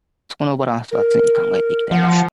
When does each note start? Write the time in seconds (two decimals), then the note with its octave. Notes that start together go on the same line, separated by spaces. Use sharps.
0.91 A#4
1.91 F3 F#5